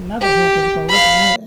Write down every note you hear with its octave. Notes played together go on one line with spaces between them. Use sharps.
G4
F5 B5